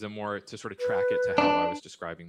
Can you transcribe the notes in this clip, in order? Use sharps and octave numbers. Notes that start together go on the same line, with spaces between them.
B4
D4